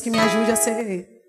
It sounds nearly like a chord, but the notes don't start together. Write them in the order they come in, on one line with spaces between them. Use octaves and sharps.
D#5 E4 G#4